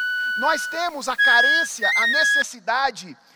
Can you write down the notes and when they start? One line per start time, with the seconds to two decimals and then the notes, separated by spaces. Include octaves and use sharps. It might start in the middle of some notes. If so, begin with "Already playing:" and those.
Already playing: F#6
1.19 G#6
1.82 A#6
1.92 C7
2.03 A#6
2.13 G#6